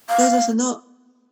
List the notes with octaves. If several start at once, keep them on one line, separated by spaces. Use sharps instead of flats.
F5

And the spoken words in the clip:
どうぞその